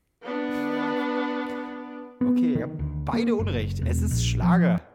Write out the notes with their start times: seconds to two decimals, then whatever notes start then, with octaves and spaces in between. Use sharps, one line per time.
0.23 B3 D4
2.21 B3
2.55 D#3
2.79 D2
3.13 A#3
3.39 F#1
3.81 E1
4.11 A#1
4.42 F3